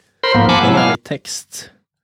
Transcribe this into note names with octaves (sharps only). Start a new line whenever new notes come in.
A#4 C5 B5 C6
G#2 F3 A#3 B3
F#5 G#5 A5 B5 D6
F#3 G#3 E4
F5 F6